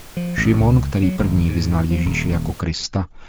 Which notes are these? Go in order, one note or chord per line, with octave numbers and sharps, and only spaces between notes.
F3
A1
C#2
F#3
G#1
G#2
F3
D#1